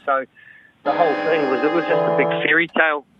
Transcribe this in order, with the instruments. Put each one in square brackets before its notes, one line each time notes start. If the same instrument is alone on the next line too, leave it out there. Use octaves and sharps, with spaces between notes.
[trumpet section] C4 G#4 [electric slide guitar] D4 D#4 B4
[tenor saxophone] D3 [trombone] E3